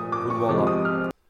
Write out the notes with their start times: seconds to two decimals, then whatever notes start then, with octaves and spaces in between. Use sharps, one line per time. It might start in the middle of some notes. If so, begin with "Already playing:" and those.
Already playing: A#2 F3 A3 D#6
0.12 D6
0.30 C#6
0.49 C3 F3 G#3 D6
0.67 D#6
0.85 F6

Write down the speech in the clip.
futbolā,